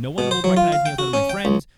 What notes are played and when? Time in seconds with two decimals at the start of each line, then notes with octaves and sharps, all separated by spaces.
0.18 B2
0.31 C5
0.44 F#3
0.57 F4
0.72 F5
0.86 G5
0.99 F#4
1.13 C#4
1.29 G5
1.45 C#2